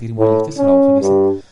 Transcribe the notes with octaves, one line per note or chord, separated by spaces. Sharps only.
A2
C#4
G2